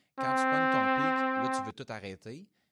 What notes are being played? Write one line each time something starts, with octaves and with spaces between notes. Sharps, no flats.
C4